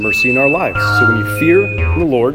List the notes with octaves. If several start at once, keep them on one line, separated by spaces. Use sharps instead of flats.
E7
G#2 F6
D#7
E2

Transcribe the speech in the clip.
mercy in our lives. So when you fear the Lord